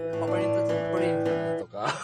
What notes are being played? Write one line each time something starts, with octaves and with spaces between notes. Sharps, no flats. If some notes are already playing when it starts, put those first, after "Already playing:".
Already playing: E3
A2
D4
A2
E3
A2
E3